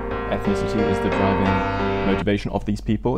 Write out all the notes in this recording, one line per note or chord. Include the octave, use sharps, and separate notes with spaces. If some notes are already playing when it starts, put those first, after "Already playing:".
Already playing: G#1 G#2 G3 A#3
G#2
G3
A#3
G#1
G2
G3